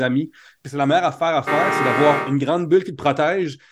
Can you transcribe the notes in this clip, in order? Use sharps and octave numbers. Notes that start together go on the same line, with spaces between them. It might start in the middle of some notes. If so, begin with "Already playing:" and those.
A#2 D3 D#3 G3 G#3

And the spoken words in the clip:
amis. Puis c'est la meilleure affaire à faire, c'est d'avoir une grande bulle qui te protège.